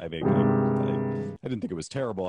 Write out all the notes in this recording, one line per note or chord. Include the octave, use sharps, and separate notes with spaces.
G2 C3 D#3 G#3